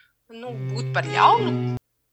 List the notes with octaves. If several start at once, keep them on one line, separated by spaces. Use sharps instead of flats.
C3
G#4
B2